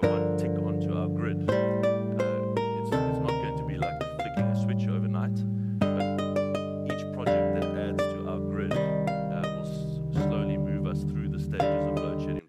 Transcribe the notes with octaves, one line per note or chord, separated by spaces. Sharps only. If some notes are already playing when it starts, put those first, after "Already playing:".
G2 D3 F3 A#4
A2 G3 C5
D5
C5
A#4
D2 C3 D#3 A4
A#4
F5
D#5
F5
A2 G3
G2 D3 G3 D#5
F5
D#5
D5
D#5
D#5
F2 D3 G3 F5
D#5
D5
C2 C3 D#3 G3 D#5
F5
D#5
D#2 D3 G3
D#2 D3 G3 F5
D#5